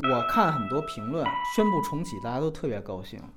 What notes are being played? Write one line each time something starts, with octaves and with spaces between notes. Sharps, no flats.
E5
B5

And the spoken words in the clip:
我看很多评论宣布重启，大家都特别高兴，